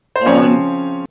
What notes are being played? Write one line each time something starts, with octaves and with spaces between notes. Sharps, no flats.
C5
C#3 F3 C4 C#4 C#5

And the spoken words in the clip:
on